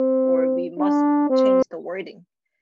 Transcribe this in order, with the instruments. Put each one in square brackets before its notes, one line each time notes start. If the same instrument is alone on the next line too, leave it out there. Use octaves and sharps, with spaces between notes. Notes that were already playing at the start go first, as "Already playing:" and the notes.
Already playing: [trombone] C4
D4
C4